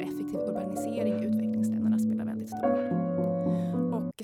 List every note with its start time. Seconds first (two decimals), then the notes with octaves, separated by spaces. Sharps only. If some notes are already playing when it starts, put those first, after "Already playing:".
Already playing: D3 F#3 F4 F#4
0.14 D3
0.35 B4 D5
0.42 A3
0.55 C#5 F5
0.69 D3
0.76 C#5 F5
0.97 A2 B4 D5
1.25 A2
1.52 A2
1.80 A2
2.08 A3
2.35 A3
2.52 F#5
2.63 B3 C#5 F5
2.91 F3
3.18 F3
3.46 F3
3.74 B3